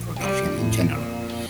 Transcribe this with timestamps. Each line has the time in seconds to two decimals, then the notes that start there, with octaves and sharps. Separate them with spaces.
0.19 G3
0.56 A2
0.93 A#2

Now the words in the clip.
production in general.